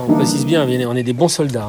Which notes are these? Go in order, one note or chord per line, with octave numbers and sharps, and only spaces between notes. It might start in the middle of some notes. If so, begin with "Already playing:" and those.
D3 E3 G3 A#3 D4 D#4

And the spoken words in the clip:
hein. On précise bien, on est des bons soldats.